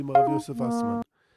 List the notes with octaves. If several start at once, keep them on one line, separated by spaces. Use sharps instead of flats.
G#4 F5
D#4
A#3